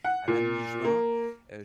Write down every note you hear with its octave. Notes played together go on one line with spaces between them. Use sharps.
F#5
A#2
A#3